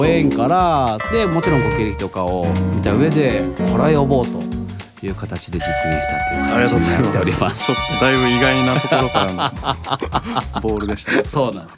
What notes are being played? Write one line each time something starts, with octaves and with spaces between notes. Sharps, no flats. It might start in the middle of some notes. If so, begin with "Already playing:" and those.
C#2
C5 D5 E5
A#1 D3 A#4
F#2 D#3 B3 D4
D3 F#3 G#3 C#4 F4
C4 C#4 F#4 C5
F#3 A#3 A4 D#5
D5 F#5
G#3 C#4 F4
D#3 A4
D5 F#5 A#5 D6